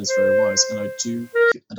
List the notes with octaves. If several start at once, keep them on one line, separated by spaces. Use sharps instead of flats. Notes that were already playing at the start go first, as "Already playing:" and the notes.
C5
A#4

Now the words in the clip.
is very wise. And I do, and